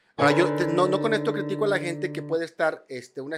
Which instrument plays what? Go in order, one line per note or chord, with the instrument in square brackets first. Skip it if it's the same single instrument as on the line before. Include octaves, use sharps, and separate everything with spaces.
[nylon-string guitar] D3 D#4 A#4 B4 C#5 G#5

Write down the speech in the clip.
Ahora, yo no, no con esto critico a la gente que puede estar este, una